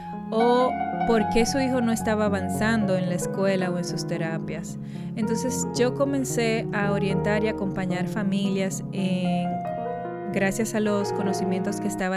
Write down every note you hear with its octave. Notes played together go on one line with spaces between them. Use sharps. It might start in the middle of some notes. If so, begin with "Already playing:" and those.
Already playing: F2 F3 G#5
G#3
C#4 F#5
F5
F2
F#5
F3
F#5
F#2 G#5
F#5
C#3
F#5
F#3
F#5
F#5
F#2 G#5
F#2
F5
C#3
D#3 C#5
G#3
B4
B3
F4
D#3
G#3
F2
C#3
F3
F2 A#4
F2
G#4
C#3
D#2 F#4
D#3
F#4
F#3
D#2 G#4
D#2 A#4
D#3
C#3
F3
G#3
B3
C#3
F3
C#2 F5
F5
B2
D#5
A#3
B4
F4
C#2
B2
A#2 A#4
G#4
F#4
F3
F#4
F4
G#3
D#4